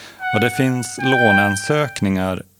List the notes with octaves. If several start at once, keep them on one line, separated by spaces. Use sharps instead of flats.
F#5
G5